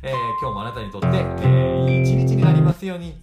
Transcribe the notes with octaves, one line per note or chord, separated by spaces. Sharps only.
C6
F1
C3
D7
D#3